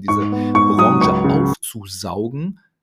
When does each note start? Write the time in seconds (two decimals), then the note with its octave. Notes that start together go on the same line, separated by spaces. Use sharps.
0.08 G#2 C#6
0.32 B3
0.54 G#2 C#6
0.78 F#3 D#6
1.01 C#2 C#6
1.24 C#3